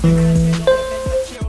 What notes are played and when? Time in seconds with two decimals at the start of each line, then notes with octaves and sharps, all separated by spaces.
0.04 E3
0.67 C5